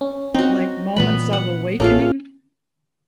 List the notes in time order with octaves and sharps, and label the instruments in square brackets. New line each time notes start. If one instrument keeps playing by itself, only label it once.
[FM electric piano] C#4
[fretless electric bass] C4 [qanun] D#4 F#4
[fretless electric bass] A#2 E3 G3 [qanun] B3 B4 B5
[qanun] F#5
[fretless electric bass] A1 A2 [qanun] A#3 F4 F5 [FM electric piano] C#4 G#4 A4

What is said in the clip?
Like moments of awakening?